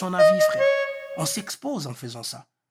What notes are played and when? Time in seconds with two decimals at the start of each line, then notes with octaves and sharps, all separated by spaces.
0.19 D#5
0.40 D#5
0.60 C#5